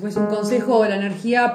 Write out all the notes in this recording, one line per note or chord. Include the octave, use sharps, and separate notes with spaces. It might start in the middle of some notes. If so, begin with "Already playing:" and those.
G#3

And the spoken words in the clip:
fuese un consejo o la energía